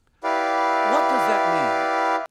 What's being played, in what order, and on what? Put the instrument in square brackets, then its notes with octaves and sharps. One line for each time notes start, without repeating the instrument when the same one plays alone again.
[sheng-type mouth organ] E4 G4 B4 D5 F5